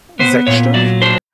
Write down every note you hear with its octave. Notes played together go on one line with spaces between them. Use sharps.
B3 C5
A#2 C#5
F#3 D5
D4 C5